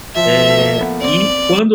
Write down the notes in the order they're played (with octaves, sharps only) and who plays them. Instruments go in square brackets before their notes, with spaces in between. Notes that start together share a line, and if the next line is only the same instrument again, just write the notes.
[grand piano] F3 [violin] E5
[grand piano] A3
A3
A#3
B3
[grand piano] C4 [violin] D5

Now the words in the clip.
É, e quando